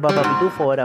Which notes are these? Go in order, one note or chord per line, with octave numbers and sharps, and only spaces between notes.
G3
B2
G#2